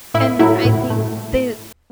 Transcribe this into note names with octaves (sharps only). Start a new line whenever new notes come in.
A2 E4
F#3 A3 E4
A2
A3